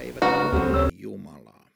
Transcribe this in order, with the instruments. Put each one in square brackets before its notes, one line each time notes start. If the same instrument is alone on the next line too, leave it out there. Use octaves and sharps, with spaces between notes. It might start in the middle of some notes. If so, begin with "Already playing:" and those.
[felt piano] C#3 [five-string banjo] F#4 [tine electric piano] B4 A#5 F6
[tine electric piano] D2 G4 A4 [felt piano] C#3 F#3 C4
[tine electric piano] C#5 E6